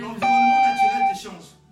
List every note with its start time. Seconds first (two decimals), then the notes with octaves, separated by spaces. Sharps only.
0.23 G5